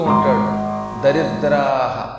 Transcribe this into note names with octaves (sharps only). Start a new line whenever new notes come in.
G#1 A#5 C6 D6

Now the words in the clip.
ఉంటాడు. దరిద్రాహ